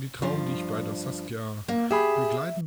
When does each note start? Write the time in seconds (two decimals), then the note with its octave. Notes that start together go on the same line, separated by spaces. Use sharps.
0.22 G2 F3
1.68 A#3
1.91 G4 G#4 E5 B5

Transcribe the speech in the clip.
die Trauung, die ich bei der Saskia begleiten